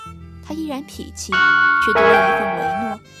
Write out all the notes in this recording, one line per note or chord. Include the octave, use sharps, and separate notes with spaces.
C#6 F6 F#6
A#4 E5 G#5 C#6 G#6
G5